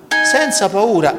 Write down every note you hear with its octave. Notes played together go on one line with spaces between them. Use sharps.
D#4 G#5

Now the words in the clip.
senza paura.